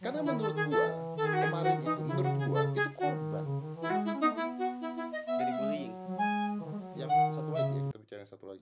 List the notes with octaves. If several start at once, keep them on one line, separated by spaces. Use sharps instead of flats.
F#3
E3
D#3 E4
A4
G#4
E3 A4
D#3 A4
G#4
F#4
G#4
F#4
E3 D#4
D#3
C#3 E4
F#4
G#4
A4
G#4
D#3 F#4
C#3
D#3
E3
E4
G#3 F#4
E4
C#4
B3 D#4
A3
B3 E4
F#4
E4
E4
D#5
B3 E5
B3 F#5
E5
G#3
F#3
F#3
G#3 G#5
E3
D#3
G#3
F#3
D#3
D#3 F#5
C#3 E5